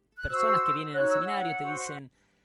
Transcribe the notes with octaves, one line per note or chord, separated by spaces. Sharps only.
F#6
F#4 C5 E6
D#4 F#4 C#5 F#6
E6
F#5
F#4 C5